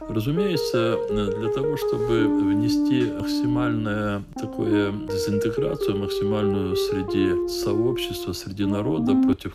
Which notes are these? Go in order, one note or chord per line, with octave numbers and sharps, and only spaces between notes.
D#4
G#4
A#4
C5
A#4
G#4
A#4
G#4
A#4
G#4
G#4
D4
C4
F4
D#4
A#4
A#4
G#4
G4
G4
G#4
G4
G#4
F4
D4
D#4
A#3
C4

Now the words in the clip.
Разумеется, для того, чтобы внести максимальное такое дезинтеграцию интеграцию максимальную среди сообщества, среди народа, против